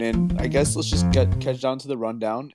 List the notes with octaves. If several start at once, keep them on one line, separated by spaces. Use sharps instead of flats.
F3
F3
D#3
F#2
A2
F2
F#2
C3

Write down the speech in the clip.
And I guess let's just get catch down to the rundown.